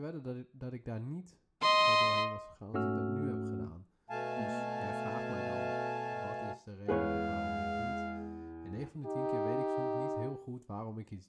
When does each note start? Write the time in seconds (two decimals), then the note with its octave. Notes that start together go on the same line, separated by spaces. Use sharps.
1.61 D#5 C6
2.74 G#2 A3 C#4 F#4 E6 F6
4.10 B2 A3 F5 G#5 A5
6.88 E2 G#3 G#4 B4 C#5 F5
9.05 D#4 G4